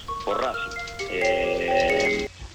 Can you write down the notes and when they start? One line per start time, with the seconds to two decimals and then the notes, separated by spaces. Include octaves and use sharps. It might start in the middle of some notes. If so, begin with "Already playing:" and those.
0.08 A#4 C#6
0.31 F5 E6
0.54 A#4 F6
0.76 F5 C7
0.99 G4 C#7
1.22 C#5 G5 C7
1.44 G4
1.68 C#5 G5
1.90 G#4 C#7
2.05 C7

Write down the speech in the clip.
por Racing. Eh,